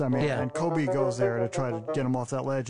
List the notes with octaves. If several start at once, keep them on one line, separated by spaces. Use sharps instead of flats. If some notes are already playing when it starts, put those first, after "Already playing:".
C#3
D3
D3
D#3
E3
F#3
G3
F#3
G3
F#3
F3
E3
D#3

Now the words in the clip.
I mean, Yeah. and Cobe goes there to try to get him off that ledge.